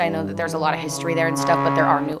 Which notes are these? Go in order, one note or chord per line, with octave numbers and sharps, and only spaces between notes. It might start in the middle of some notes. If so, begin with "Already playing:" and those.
Already playing: G2
E3
C#3
C#3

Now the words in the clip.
I know that there's a lot of history there and stuff, but there are new